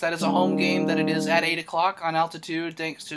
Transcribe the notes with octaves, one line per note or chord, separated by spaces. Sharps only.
D#3 G3 C#4